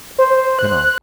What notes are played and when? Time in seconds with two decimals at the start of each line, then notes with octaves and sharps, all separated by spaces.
0.18 C5
0.59 F#6